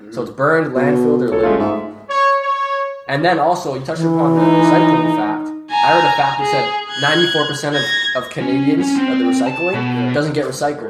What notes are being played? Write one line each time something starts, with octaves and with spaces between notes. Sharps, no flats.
B2
B1 A4 C#5
F#1 G#3 A3 F4
G#2 E5
C#5
C#5
E3
D#4
G#5 A#5
G#4
F#6 G#6
G#6 A#6
C#4
C#4
C4
A5
B2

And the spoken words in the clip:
So it's burned, landfilled, or littered. And then also, you touched upon the recycling fact. I heard a fact that said 94% of, of Canadians of the recycling Yeah. doesn't get recycled.